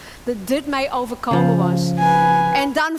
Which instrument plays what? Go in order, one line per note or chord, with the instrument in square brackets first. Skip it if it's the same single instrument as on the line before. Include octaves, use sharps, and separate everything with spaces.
[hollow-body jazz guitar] C#3 F3
[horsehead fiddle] B4 G#5